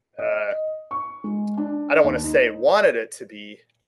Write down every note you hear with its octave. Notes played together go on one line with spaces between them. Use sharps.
D#5
C#6
G#3
D4
D#2
D#4